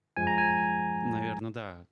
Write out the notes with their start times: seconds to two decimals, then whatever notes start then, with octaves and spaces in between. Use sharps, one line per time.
0.17 F#2 F3 G#3 G#5
0.27 A#5
0.38 G#5